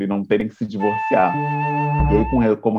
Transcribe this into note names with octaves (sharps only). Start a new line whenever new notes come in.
A5
D3
B1